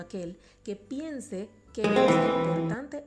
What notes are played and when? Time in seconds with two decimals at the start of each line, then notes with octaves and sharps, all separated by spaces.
1.84 G#3
1.96 C4
2.08 E3